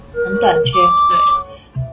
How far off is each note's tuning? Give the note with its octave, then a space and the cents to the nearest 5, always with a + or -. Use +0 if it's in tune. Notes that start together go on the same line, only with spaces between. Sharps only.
A#4 +30
D6 -5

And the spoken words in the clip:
很短缺，对，